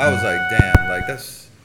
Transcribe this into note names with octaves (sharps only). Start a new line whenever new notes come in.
F#5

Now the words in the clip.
I was like, damn, like that's